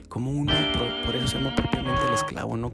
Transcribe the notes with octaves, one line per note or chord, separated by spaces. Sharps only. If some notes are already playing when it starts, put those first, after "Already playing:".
A#3 D4 E4 G4 G7
D3 D#3 C#5